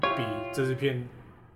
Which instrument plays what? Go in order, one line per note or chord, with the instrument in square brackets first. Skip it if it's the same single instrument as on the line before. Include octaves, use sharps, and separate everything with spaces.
[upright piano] E4 G4 [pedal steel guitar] F4 [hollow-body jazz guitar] C#5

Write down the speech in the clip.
比这支片。